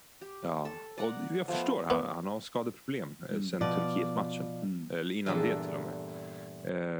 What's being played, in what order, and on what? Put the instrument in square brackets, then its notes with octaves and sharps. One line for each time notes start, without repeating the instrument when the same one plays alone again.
[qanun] G4
A4
D5 F#5 A#5
F3 A3 B3
[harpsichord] B3
[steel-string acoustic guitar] B2 F3 D5
[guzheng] E2 G2 A#2 A4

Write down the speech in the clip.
Ja, och jag förstår, han, han har skadeproblem Mm. mm. sen Turkiet-matchen. Mm. Eller innan det till och med.